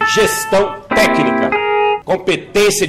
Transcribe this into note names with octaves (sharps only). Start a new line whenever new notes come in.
A4
A#3 C4 E4 G4
G#4 A#4